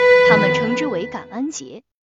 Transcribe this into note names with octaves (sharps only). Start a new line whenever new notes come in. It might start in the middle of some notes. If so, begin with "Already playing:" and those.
Already playing: B4
F2 D#3 B3